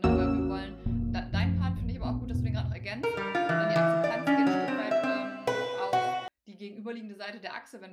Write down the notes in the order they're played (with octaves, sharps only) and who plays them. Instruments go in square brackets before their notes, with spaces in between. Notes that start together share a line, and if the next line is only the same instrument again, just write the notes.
[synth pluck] A1 E2 A#3 C#4 F#4 E6
[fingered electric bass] F1 A#2 A#3
A#1 F#2 F3 A3
G#1 F2
A#1 A#2 B3
E2 G#2 B2
[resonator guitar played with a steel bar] A#4
G3
F4
E3
E3
D5
C#4
F#3
C4
E5
C4
[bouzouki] B4
F#4